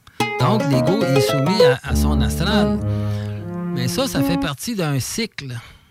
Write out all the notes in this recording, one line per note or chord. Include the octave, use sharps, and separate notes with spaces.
G#4
B2
C#4
D#2
C#4
F3
G#4
E5
F#3
B4
D2
G#3
G#2
F3
C#4